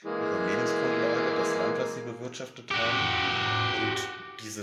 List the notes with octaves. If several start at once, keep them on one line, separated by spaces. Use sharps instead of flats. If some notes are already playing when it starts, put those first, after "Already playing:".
E3 G#3 A#3
F#4 G4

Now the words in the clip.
ihre Lebensgrundlage, das Land, was sie bewirtschaftet haben. Und diese